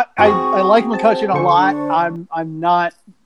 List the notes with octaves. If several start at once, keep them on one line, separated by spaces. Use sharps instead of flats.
C4 F#4 G#4 C#6
C5 A5
D3 C5 G#5 C#6
D4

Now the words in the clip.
I, I, I like McCutchen a lot. I'm I'm not,